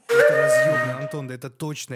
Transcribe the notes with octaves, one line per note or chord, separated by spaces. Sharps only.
A#4
D5
D#5